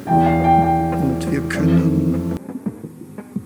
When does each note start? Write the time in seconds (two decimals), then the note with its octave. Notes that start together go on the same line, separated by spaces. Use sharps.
0.07 E2 E3 G5
0.26 F5
0.44 G5
0.62 G5
1.54 F2 E3